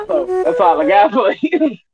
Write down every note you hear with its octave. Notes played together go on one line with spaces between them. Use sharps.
F4
F#4
B4
B4
C#5